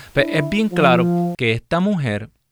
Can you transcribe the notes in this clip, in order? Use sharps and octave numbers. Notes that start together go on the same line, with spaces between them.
D4 E4
F3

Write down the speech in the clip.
Pero es bien claro que esta mujer